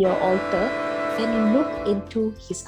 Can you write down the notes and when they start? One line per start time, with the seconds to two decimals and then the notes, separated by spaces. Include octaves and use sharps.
0.04 G#2 D3 E3 A3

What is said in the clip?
your altar, and look into his